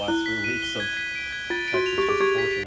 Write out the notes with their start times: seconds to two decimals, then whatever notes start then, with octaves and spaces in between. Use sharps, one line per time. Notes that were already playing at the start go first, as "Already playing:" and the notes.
Already playing: G7
0.08 E4 F#6
0.26 B6
0.44 D#7
0.62 G7
0.80 G#6
0.97 B6
1.16 D7
1.32 G#6
1.50 F4 A6
1.68 D7
1.74 F#4
1.86 F7
1.98 G4
2.03 A6
2.09 G#4
2.21 G4 G#6
2.38 B6